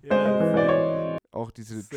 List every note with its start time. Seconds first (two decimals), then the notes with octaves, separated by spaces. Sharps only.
0.10 G#3 C5
0.25 G#3
0.40 E3
0.54 E3 D5
0.69 C#5